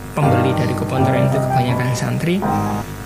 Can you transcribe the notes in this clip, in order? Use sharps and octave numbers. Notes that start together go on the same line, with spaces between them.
G2 D#3 G3 F5
F2 C3 G3 G5
D5
D#5
G5
B2 G3 B5
G#2 D#3 G3 G5
G#5